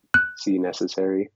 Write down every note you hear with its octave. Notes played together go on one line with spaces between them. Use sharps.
F#6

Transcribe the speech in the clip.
see necessary.